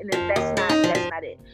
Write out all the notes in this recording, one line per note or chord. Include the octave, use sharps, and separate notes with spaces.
F3
D#2
G#3
D#4
F3
F3